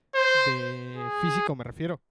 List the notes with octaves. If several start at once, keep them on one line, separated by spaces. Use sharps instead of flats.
C5
G#4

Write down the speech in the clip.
de físico me refiero.